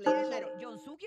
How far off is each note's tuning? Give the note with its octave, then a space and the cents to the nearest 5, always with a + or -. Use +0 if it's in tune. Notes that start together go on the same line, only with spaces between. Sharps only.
D#4 +0 C5 +15